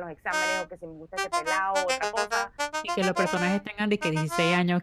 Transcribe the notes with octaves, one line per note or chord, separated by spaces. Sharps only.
D#4
G4
F4
D#4
D4
C4
G#3
G#3
A#3
D4
D#4
F4
G4
F4
D#4
D4
D#4
D#4
F4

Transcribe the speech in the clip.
los exámenes o que si me gusta este pelado, otra cosa. Y que los Eh, personajes tengan de que 16 años,